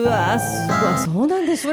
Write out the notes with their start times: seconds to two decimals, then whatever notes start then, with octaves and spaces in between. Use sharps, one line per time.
0.05 D1 A1 A2 C#3 G5
0.69 F#2 C3 F#3 G#3 E5 F5
0.83 F1 C4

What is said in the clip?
う。わーすごい。あそうなんですか。